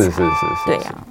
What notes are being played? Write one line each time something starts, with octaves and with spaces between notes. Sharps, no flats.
A5 D6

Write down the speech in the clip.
是是是是，对呀，